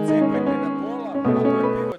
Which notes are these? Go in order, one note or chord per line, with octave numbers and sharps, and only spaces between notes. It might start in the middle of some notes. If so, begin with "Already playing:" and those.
Already playing: D#3 G#3
D#4
C#4
B3
C#4
C#4
B2 A3 B3
C#4
B4